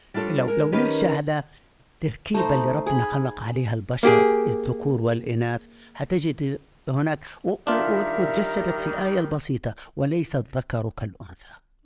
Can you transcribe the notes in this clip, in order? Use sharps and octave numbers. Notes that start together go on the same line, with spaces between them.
G3 D4 F4 A4 C#5
G#3 A#4
D#3 C#4 D#4 G4 A#4 B4
A3 D#4 C5
G#4 B5
A#3 G4 G#4
D#3 G3 D4 F4 A#4 E5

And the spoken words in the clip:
لو لو نرجع للتركيبه اللي ربنا خلق عليها البشر الذكور والإناث. حتجد هناك وتجسدت في الآية البسيطة وليس الذكر كالأنثى.